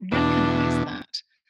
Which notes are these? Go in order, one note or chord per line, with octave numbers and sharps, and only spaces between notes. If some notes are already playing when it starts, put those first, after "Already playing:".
E2 B2 D4